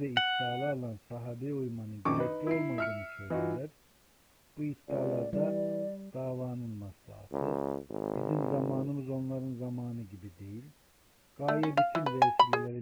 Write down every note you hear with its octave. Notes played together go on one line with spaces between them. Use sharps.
F#5
A#1 F#2 D#3 C#6 D6
D#4 B4
E4 C7
E5 F6 C#7
E3 D#4 F4 F#4
C#2 D5
E3 G3 D5
C#2
G#1
A3
C#4
F5
E3
B4
G#5
B5
G#4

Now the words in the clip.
ve iddialarla sahabeye uymanın gerekli olmadığını söylerler. Bu iddialarda davanın maslahatı, bizim zamanımız onların zamanı gibi değil, gaye bütün vesileleri